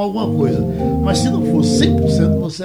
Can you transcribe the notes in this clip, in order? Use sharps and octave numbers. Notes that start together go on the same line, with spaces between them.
G#2 D#3 A#3
D2 C3 F3
D#2 D#3 C4
G#2 F3 A#3
G2 D3 F3
F2 C3 D#3
F2 D#3 G#3